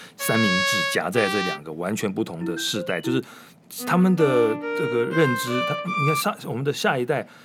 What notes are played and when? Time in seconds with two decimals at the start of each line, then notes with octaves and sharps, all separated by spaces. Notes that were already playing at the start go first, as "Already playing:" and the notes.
0.22 C#5
1.16 G4
2.41 E4
2.57 G6
2.76 C5
2.88 F#7
3.04 E4
3.79 B3
4.17 D4
4.61 A#4
5.11 C5
5.49 D5
5.87 D6